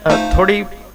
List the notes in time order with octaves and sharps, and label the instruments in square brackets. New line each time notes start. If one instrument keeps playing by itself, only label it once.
[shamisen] F3 [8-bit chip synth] A3 D#4 C5